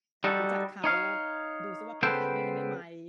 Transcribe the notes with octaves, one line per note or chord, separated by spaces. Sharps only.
G3 D#4 F#4 A4
D#4 C#5 F5
C#3 B3 A4 B4 C5 G5